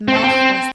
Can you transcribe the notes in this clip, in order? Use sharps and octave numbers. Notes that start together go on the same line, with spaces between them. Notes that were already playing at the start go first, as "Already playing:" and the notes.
C4
A4
C4